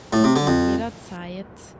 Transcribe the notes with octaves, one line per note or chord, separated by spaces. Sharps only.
A2
C3
D3
F2